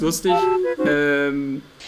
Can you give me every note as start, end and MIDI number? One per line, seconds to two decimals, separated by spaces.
0.29 0.55 67
0.29 0.40 77
0.29 0.55 81
0.29 0.55 88
0.41 0.64 66
0.63 0.73 65
0.63 0.73 71
0.63 0.73 92
0.77 0.89 61
0.77 0.90 63
0.77 0.89 66
0.77 0.89 72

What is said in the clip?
lustig. Ähm,